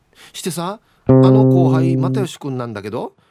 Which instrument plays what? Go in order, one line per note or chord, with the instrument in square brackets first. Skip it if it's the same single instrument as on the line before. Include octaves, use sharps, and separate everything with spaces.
[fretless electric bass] C3